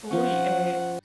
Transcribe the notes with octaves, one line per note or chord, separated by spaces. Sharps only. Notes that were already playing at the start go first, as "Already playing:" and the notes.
F3 C#4 F#5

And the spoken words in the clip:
Uy, eh,